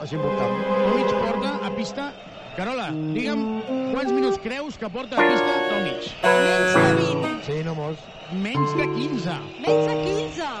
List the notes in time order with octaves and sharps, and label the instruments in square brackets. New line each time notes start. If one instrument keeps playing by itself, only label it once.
[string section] G3 G#3 C4 G#4 B4 C5
[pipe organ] D#3
A3
C4
G4
[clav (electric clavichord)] D4 F4 A#4 [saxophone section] F#4 C#5
[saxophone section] F#3 [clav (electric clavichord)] B4 E5
[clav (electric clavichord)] A2 C#3 E3
[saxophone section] D#4
[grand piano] D3 C6
[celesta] E4 F#4 D7
[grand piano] D#3 [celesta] A#4 D5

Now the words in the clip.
és important. Tomic porta a pista... Carola, digue'm quants minuts creus que porta a pista Tomic? Menys de 20. Sí, no molts. Menys de 15. Menys de 15.